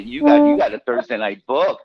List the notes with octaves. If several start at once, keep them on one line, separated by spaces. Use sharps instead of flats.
D4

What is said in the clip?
You got. You got a Thursday night book.